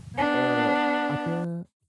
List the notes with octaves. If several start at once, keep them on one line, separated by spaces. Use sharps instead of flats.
B3 D4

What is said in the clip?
eh ada